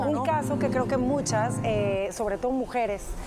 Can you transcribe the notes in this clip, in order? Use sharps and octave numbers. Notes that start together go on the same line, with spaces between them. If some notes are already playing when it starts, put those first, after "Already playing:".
Already playing: G#2
A#2
G#2 C3
G3 A#3
F3 G#3
D3 F3
A#2 D3
G#2 C3
G#2
A#2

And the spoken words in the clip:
un caso que creo que muchas, eh, sobre todo mujeres,